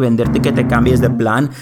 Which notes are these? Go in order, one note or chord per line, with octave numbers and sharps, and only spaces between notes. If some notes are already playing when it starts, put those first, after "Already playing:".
C#2 A#3
C3
C3
C#2
E2
C3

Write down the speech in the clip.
venderte que te cambies de plan.